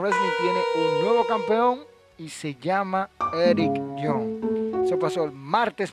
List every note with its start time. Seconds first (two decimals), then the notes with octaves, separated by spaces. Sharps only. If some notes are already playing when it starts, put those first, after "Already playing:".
0.12 A#4 B4
3.21 D6
3.45 G#2
3.59 C#3
4.07 A3
4.42 A3
4.73 F#4